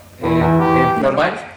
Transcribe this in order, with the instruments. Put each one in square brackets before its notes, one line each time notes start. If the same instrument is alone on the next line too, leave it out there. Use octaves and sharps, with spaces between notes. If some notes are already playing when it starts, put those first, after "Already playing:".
[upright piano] E2 [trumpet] E4
[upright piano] E2
[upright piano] E2 [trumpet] G4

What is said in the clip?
eh, eh, normal